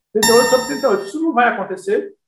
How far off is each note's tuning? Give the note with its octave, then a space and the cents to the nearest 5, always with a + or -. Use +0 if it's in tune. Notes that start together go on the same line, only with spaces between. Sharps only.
A#5 -40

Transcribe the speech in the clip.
38 sobre 38. Isso não vai acontecer.